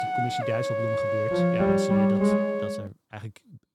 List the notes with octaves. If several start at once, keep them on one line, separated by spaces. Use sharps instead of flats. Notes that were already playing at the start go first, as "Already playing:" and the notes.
Already playing: F#5
C#5
F3
G3
G3
G#3 C#5